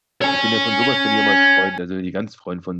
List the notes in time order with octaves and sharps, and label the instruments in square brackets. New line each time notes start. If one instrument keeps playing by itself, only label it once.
[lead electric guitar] C#5 G#5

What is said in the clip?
ich bin ja von sowas, bin ich ja mal Freund, also die ganz Freund von